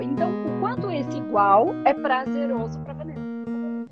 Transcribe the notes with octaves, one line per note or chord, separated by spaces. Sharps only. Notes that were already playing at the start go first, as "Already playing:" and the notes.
Already playing: B2
G#3
B2
B2
D#4
B2
D#4
A#3
A#3
D#2
D#2
A#3
A#3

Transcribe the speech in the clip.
Então, o quanto esse igual é prazeroso para Vanessa.